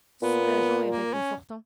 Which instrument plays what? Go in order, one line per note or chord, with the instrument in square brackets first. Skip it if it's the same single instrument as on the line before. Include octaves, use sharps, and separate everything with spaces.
[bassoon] A#2 [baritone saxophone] B3
[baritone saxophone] A#3
C#4